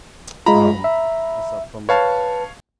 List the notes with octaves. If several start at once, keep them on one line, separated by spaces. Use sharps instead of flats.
G#3 F4 A#5 B5
E5
B4 C#5 F5 A5